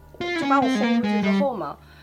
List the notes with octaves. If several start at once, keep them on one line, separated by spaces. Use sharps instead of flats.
F4
E4
C#4
C4
G#3
A#3
G#3
G3